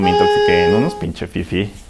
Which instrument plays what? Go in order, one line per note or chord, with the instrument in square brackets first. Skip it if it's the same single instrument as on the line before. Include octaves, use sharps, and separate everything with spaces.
[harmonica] G#4